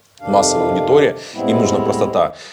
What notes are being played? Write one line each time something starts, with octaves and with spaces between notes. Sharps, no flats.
F2 C3 D#3 D4 F5
A2 G3 G#3 B3 C4 E4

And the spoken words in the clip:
массовая аудитория, им нужна простота.